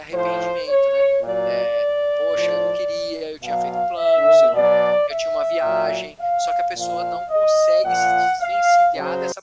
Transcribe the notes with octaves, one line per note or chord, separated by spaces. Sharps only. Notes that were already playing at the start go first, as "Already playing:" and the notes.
A2 F3 C5
C#5
A#2 F#3 D5
A2 F3
B2 F#3 F5
E5
B2 F#3 D5
E5
A#2 F#3
F5
A#2 F3 F5
D#5
A#2 F3 F#5
F5
C#3 F#3 C5